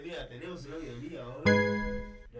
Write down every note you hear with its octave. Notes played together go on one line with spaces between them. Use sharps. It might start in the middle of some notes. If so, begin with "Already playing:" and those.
G#2 G#3 B4 G#6 C7